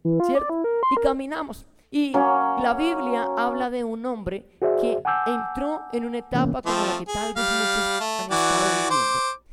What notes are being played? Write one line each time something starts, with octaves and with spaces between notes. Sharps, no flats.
E3
F4
D5
E4
A#4
C6
A#4
F#3 A#3 C#4
F#4 G#4 C5 D5 E5
F#5 G#5 A5 D6 E6 G6
C3 E3 A#3 B3 C#4
F3 A3 C4
G#4
G3 F5
A3
E3 F#4 D5
C5 D6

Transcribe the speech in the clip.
¿cierto? Y caminamos. Y la Biblia habla de un hombre que entró en una etapa como la que tal vez muchos han estado viviendo.